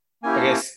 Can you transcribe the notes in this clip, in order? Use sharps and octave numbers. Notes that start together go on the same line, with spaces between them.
A#3 C#4 E4 G4 G#5
A#5
A5